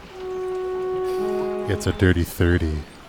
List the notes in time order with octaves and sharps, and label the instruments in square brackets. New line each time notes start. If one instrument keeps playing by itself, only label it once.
[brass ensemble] F#4
[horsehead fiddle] G#3